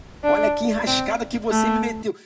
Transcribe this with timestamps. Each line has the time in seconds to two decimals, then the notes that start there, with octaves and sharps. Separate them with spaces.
0.24 D4
0.87 C4
1.51 A3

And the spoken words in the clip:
Olha que enrascada que você me meteu.